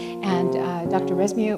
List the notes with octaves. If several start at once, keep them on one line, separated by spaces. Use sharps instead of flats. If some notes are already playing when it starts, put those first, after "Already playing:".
Already playing: F3 A#3 F4
C3
C#3 F#3 C#4 F#4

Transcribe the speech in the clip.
And uh, Dr. Resmiye